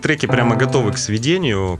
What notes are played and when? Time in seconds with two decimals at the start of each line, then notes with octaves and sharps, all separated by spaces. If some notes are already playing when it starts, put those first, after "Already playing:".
0.29 C3 B3 C4